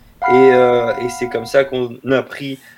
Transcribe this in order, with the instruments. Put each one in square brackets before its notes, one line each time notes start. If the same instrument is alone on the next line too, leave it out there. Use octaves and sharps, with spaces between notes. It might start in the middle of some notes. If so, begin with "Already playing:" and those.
[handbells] F5 F#5 B5 F6 C7